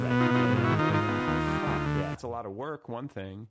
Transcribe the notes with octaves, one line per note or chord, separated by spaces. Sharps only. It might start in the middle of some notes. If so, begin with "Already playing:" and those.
Already playing: B2
B3
D#4 F4
B2 D#4 F4
G#2
F4
E4 F#4
D#3
D#4 F4
G#2 D#4 F4
B3
D#2
G3
D2
D3